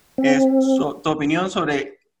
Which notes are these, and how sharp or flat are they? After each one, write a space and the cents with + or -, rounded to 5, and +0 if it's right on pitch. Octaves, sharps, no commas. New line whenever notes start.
C4 +25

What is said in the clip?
tu opinión sobre